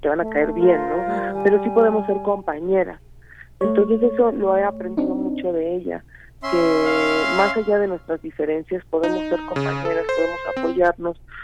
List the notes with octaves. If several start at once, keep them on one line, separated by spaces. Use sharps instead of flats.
A3 E5
F4 A#4 C5
G3
G4 G#5
A3 C#5
C4 D4 D#4
C#4 E5 C6
F5
D#4
C#3
A4
C5
C4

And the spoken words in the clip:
te van a caer bien, ¿no? Pero sí podemos ser compañeras. Entonces eso lo he aprendido mucho de ella que más allá de nuestras diferencias podemos ser compañeras, podemos apoyarnos,